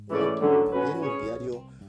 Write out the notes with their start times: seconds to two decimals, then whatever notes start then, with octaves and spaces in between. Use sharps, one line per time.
0.10 E3 A3 C#4 G#4 D5
0.41 D3 F#3 A3 C#4
0.72 C#4 F#4 B4
1.03 C#4 G#4 C#5